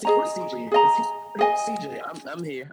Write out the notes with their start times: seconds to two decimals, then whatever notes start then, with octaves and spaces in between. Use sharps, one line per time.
0.05 G#4 D#5 A#5
0.72 G#4 D#5 A#5
1.39 G#4 D#5 G#5